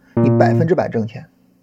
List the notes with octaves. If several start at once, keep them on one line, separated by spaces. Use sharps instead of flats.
A#2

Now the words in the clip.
你百分之百挣钱，